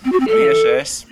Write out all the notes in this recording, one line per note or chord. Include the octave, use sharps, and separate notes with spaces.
C4
F#4
C4
A4